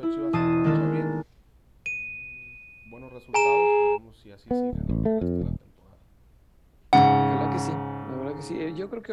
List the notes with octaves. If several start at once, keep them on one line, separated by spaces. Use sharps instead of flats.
E4
E1 A5 D#6 C7 D#7 E7
D#3 G#3 A#3 B3 D4 A4
D#7
G#4 G#5 A#5 E7
B3
D1
A1
A3
F2
E1
G#2 C#3 F#5